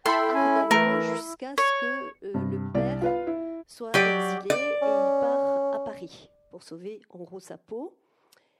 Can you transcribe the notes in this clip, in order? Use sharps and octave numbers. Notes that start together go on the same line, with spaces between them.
E4 A4 E5 G5 B5 C6
C#4 G#5
E3 A3 A#4
C#5
G2 C3
C2 D5
F4 B4 F5
E4
F#3 G4 D5
D5
C#4